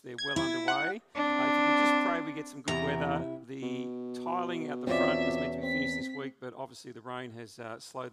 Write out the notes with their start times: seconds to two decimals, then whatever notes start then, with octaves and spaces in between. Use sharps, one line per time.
0.18 G#6
0.36 E4
0.68 F#5
1.16 C4 D4
2.68 E2 C3 E4 A#5
3.62 B2
4.87 E2 C4 C#4 F4 D5 E5
5.63 C4 B6